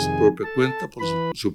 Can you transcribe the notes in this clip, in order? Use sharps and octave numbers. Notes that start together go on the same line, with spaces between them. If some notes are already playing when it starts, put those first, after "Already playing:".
Already playing: F2 C3 D#3 G#4 G#5
A4 A5
E3 B4 B5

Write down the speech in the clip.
su propia cuenta, por su